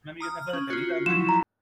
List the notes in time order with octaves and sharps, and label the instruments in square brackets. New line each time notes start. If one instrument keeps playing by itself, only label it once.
[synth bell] A#5 D#6 F6
C#4 F#7
F4 F#4
[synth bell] F3 F#3 E4 [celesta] E7
[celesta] A#5